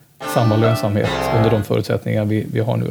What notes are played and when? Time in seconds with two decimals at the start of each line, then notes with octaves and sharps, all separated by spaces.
0.20 C3 A3 D4
0.64 E5 E6
1.04 C2 F3 G#3 A3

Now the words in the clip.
samma lönsamhet under de förutsättningar vi, vi har nu.